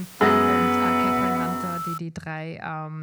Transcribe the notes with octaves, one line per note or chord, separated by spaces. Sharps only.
F#2 G#3 B3 E6 A#6